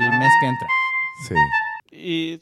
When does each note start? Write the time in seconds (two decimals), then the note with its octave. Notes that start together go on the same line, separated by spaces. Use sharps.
0.01 A5
0.11 A5
0.23 A#5
0.69 C6
1.36 A#5
1.53 A5